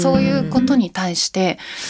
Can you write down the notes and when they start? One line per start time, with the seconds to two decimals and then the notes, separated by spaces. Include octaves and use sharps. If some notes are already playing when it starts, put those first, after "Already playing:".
0.14 G3
0.57 B3 C4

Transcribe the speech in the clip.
そういうことに対して